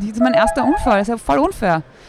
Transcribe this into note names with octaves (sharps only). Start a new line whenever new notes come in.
E5
E5
G#5
A5
G#5
F#5